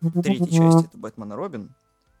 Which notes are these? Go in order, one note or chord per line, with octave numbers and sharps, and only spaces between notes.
E3
F3
G3
F3
E3